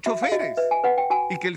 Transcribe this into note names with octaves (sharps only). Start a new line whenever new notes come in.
F#4 E5
F5
F#4 D#5
E5
B4 E5
G#5
B4 F#5
G5
F#4 G#5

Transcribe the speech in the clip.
choferes y que el